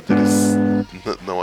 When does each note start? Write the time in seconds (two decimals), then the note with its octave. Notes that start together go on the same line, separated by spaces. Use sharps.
0.09 G#2 G#3 B3 D4